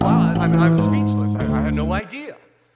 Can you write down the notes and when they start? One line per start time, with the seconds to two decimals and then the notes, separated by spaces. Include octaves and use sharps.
0.01 A1
0.35 A1
0.53 E3
0.78 G#2
1.40 D2